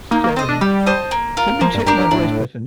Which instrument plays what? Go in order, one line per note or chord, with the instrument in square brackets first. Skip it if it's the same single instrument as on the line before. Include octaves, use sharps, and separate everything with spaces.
[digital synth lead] A#3 [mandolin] D#4
[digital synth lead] A#3
[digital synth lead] C4 [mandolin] A4 D#5
[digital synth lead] D4
[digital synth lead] G3 [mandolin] G4
[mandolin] C5 D#5 A5
A#3
F4 A#4
[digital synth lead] F3 [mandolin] A#3
[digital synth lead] G2
[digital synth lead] G2 [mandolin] D4 G4 A#4
[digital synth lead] G2
[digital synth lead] A2 [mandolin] D4